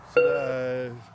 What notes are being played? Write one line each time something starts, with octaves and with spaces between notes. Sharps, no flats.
B4